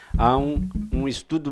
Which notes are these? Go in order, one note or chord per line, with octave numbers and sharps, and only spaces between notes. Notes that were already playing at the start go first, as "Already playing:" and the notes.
F#3
E3
D#3
F#3
G#3
E3